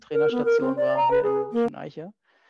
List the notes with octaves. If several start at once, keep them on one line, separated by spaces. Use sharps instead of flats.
A#4
B3
A#4
C4
D5
A#5
B4
G#4
A#3